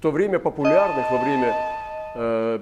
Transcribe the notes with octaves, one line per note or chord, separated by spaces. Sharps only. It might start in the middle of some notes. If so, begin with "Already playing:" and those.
D#5 A5